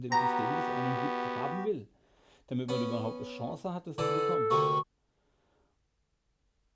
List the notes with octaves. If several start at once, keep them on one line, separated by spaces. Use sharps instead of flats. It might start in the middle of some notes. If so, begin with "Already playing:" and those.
B3 F#4 G4 A#5
B3 C#4
D3 E3 D4 A4
D2 C3 A#3 C#6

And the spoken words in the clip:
dem System, das einem gibt, haben will, damit man überhaupt eine Chance hat, das zu bekommen.